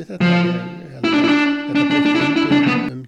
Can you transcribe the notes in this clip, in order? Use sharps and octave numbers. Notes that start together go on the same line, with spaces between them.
F3
E4
D4
E4
D4
D4
D4
D4
E4
D4
E4
D4
B3